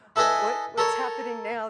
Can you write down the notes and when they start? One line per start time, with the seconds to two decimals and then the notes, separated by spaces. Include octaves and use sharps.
0.16 E4 A4 B4 D#5 G#5
0.78 A4 A#4 C#5